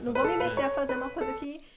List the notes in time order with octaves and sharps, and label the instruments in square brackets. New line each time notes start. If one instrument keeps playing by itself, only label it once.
[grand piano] B4
A4
B4
C#5
B4
A4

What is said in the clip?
Não Não vou vou, me fazer, meter é. a fazer uma coisa que